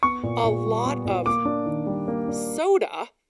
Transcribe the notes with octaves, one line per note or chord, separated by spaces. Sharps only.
B3 C#6
A#2
A#2
G3
B3
A#2
A#3 D6
D4
D#3
G3
A#3
D4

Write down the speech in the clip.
a lot of soda